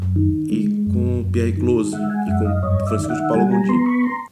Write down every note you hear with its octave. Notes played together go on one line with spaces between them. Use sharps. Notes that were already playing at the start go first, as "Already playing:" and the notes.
Already playing: F#2
D#3
G#3
F#2
F#2
D#3
G#3 E5 F#5
F#5 G#5
F#2 E5 F#5
D#5 F5
G2 C#5 D#5
D5 E5
D#3
E5 F#5
G3 F#5 G#5
G#5 A#5
B3 A#5 C6
B5 C#6
A#5 C6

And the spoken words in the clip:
e com Pierre Close e com Francisco de Paulo Gondim.